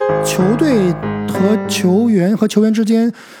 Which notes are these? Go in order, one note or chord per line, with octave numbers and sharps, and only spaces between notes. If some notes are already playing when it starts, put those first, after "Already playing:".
Already playing: G#4 C5
G#1
G#1
G#1
G#2
G3
G#2